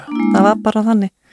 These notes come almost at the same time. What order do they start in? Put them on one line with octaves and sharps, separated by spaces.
D4 A#3 E4 G#3